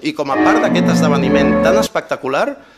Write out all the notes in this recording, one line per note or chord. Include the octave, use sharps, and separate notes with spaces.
D#4 F#4 G#4 D5 D#5
B2 F3 A#3 B3 C#4 A4
D2 D3 F3 B3 A4 C#5